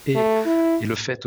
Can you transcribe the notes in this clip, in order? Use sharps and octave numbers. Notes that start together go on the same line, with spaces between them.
A3
E4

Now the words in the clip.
et et le fait